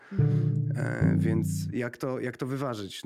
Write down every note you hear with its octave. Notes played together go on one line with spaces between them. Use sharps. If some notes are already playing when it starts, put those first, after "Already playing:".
A#2 D3 D#3
G2 D#3 F#3 C4